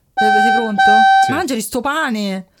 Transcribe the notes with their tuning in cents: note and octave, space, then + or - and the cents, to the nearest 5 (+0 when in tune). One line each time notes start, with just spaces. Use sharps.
G5 -25
G5 -20